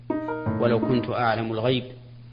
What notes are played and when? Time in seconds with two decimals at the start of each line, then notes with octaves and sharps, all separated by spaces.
0.10 D#4
0.28 A#4
0.46 A2
0.64 A3
0.83 D#4